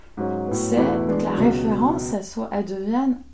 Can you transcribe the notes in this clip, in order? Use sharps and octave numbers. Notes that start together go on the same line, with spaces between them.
G#2 F#3 C#4
A2 F#3 B3
E2 B2 A3 E4 B4
E3 G#3 B3 D4
C#2 B2 F#3 B3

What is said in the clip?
C'est que la référence, elle, soit, elle devienne